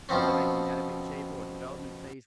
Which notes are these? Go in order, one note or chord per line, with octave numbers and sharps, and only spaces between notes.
B2 F3 C4 C#4